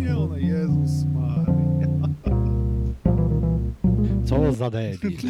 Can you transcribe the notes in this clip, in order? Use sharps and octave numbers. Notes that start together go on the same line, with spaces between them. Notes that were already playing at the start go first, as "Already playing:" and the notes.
Already playing: F2
D3
D#3
F3
F2 D3
E3
F2 D3 F3
C2 A#2
C2 A#2 F3
E3
D#3
E3
C2 A#2 F#3
G#3
G3
C#4
C4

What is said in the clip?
nie? Ona, Jezus Maria. Co za debil.